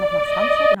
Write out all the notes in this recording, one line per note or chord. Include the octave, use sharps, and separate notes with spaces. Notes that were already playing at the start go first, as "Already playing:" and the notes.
Already playing: D5
D#5